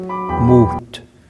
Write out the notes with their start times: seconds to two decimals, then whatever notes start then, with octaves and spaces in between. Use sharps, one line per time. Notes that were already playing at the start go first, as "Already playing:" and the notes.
Already playing: F#3
0.09 B5 D6
0.29 E2 G5 B5
0.49 G5 B5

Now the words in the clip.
mot